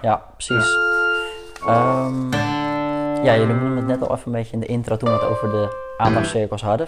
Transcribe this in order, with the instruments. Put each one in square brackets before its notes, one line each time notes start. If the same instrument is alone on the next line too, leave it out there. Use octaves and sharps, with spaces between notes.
[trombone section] F4 A4 [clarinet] F6
[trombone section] F2 A2 [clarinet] C#6
[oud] D3 D4
C3
[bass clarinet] C5 [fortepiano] D5
[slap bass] G2 E3